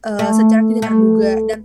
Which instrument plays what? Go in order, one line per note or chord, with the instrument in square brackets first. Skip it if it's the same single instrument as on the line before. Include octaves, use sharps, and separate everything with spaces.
[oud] A3
A3